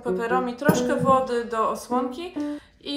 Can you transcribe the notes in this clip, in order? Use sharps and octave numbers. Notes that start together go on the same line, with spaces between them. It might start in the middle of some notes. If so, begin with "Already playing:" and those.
F#3
F#3
B3
B3
D4